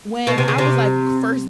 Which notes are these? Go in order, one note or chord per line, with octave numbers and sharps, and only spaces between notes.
B2
C3
C#3
C3